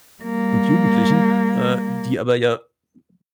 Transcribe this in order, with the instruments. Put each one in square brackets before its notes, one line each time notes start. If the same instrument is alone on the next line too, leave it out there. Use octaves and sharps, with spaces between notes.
[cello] G3 A#3